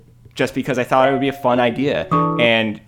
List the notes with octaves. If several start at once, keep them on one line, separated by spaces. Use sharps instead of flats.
C#5 F5
F#4
E3 D4 A4 C#6 D#6